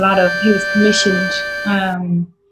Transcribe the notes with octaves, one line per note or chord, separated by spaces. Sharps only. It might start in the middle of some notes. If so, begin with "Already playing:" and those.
D5 G6